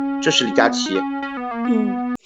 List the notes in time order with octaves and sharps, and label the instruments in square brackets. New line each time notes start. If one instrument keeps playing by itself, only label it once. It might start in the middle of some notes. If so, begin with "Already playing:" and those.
Already playing: [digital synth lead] C#4
B3
D#4
C#4
C#4
B3
A#3
B3